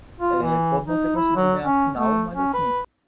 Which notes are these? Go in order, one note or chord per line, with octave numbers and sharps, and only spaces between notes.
F4
E3
D#4
E4
F#3
C#4
A3
C#4
B4